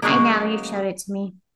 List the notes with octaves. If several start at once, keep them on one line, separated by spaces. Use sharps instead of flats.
C#3 E3 F#3 G#3 A#3